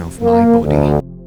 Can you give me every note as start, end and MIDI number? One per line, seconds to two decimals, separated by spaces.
0.21 0.55 58
0.63 0.97 38